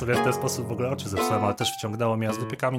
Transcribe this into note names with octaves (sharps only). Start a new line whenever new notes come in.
C#2 F#2 A#3 G#4 G#5
B3 F4 A4 E5
G5
A2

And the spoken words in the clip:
sobie w ten sposób w ogóle oczy zepsułem, ale też wciągnęło mnie, a z wypiekami